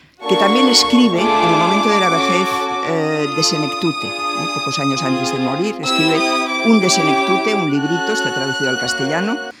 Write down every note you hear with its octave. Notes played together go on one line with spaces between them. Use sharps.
A#3 D4 F#4 A4 C#6
A3 D4 F4 G#4 D6
C#4 F#4 A4
D4 F4 A4 D#6
D4 F4 G#4
C4 F4 G#4
C4 E4 G4 E6
D#6
D6
C#4 E4 G4
C#4 F#4 A4 F#6
A#3 C#4 F#4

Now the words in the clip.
que también escribe en el momento de la vejez de Senectute, pocos años antes de morir, escribe un de Senectute, un librito, está traducido al castellano,